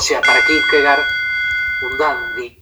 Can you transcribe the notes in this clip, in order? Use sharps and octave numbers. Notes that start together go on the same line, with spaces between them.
F#6 C7